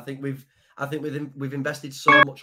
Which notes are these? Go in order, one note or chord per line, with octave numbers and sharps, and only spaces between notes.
D4 C#6 G#6